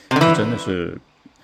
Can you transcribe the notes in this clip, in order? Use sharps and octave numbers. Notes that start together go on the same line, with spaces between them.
C3
D3
E3